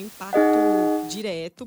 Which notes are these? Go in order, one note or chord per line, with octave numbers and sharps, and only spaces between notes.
D#4 G#4 D#5 F#5